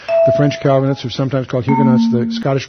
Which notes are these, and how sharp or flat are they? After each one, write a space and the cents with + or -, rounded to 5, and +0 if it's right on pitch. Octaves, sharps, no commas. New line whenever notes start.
E5 +10
G#5 -5
A#3 -30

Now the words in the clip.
the French Calvinists, or sometimes called Huguenots, the Scottish